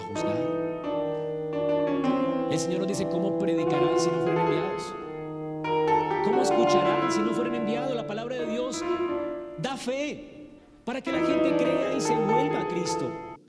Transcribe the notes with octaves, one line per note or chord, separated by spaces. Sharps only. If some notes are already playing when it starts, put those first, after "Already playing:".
Already playing: A4
E3 D#4
D#3 D4
D4
D4
D4
C#4
C4
E3
E3 D4
F4
F#4
F4
F#4
G#4
A4
G#4
D#3
A#4
A4
G4
D3 F#4
F4
F4
E4
D3 E4
D#4
E4
F4
E4
D4
E4
E3 D#4
D#4
D4
D#4
D#3 G#4
A4
A4
E3 G#4
A4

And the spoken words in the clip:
juzgar. El Señor nos dice, ¿cómo predicarán si no fueran enviados? ¿Cómo escucharán si no fueran enviados? La palabra de Dios da fe para que la gente crea y se vuelva a Cristo.